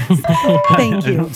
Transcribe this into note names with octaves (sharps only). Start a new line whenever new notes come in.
E5
B5
D5
B5
C#6